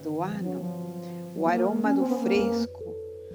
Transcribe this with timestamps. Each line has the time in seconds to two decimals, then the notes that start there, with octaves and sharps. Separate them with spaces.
0.09 D#3
0.25 F3
0.41 F#3
0.57 F3
1.35 F#3
1.45 B3
1.52 A#3
1.83 C#4
1.99 C4
2.09 B3
2.20 A#3